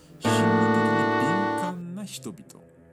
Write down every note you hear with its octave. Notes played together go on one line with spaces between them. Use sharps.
A2 A3 A#3 D4 E4 F#4